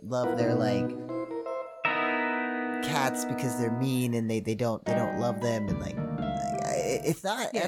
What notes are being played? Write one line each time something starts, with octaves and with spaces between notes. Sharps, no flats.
B3 E4 F4 A#4 B4 F#5
B2 B3 D#4 F#4
E4 C5
A#4
C5 E5
B3 D#4 E4 A#4 E5
G3 D#4 F#4 G#4 G5
B5
D2 B2 D5
D#3 A3 A#3
C#2 E5 F5
G4